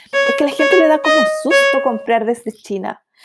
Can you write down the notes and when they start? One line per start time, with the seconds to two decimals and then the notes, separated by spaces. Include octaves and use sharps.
0.14 C#5
0.59 C#5
1.05 D#5
1.51 C#5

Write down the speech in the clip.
es que la gente le da como susto comprar desde China.